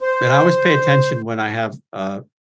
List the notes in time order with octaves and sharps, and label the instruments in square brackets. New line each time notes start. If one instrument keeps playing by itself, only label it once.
[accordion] C5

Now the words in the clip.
and I always pay attention when I have a